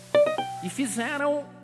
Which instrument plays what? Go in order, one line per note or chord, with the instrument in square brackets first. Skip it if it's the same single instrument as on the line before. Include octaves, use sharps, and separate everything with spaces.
[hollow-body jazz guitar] D5
D#5
G5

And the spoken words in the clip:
E fizeram